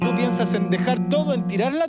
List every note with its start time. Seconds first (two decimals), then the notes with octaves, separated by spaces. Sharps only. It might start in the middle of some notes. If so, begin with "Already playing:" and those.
0.02 F3 F#3 A#3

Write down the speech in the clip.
tú piensas en dejar todo, en tirar la